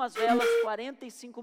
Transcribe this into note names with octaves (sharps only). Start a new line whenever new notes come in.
A4
B3
A#4